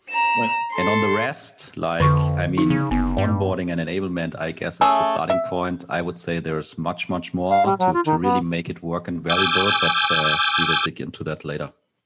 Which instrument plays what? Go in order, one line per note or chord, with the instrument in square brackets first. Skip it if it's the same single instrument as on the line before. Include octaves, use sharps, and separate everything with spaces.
[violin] A#5 E7
A4 C6
[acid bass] F2 [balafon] D3 C#6
[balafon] D#4
[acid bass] C#3
[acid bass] F#1 [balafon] B3
[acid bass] G2
[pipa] A3 C#4 G#4 E5
E5
[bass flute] F5
G3
F#3
F4
D#3
B3
[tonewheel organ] G#5 D6 E6 G6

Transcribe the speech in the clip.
Right. And on the rest, like, I mean, onboarding and enablement, I guess, is the starting point. I would say there's much, much more to, to really make it work and valuable, but uh, we will dig into that later.